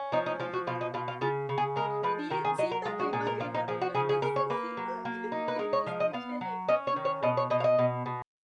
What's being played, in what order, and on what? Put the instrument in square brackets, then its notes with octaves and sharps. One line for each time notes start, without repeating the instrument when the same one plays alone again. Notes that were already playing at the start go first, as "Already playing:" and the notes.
Already playing: [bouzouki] C#4
F3 D#4
D#4
F3 F4
F#4
B2 F4
D#4
B2 F4
F4
C#3 F4
C#3
G#4
G#3 A#4
F3 B4
D#3 A#4
G#4
F#3 D#5
A#4
G#3 F4
F#4
A#2 G#4
A#4
F3 F4
D#4
F3 G#4
F#4
C#3 G#4
G#4
C#3 A#4
C#5
A#3 B4
F#3
A#3
D#4
B4
G#3 A#4
C#5
F3 F5
D#5
B3 F5
F#3
C#4 D#5
C#5
D#3
C#5
B2 D#5
C#5
B2 D#5
F5
D#5
B2
B2